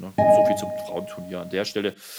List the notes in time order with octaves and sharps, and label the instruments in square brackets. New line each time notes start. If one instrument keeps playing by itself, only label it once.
[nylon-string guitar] D#5 G#5